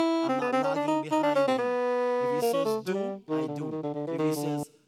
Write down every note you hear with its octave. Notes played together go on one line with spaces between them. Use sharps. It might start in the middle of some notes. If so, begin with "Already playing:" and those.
Already playing: E4
C4
B3
C4
C#4
D4
D#4
D#4
D4
C#4
C4
B3
A#3
C#4
A3
F#3
G3
D#3
D3
D#3
D#3
D3
D3
E3
D#3
D3